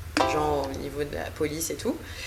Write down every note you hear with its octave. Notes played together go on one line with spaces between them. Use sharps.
F3 E4 G4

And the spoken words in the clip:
gens au niveau de la police et tout.